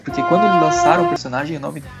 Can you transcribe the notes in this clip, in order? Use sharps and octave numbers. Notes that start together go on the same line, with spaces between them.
F4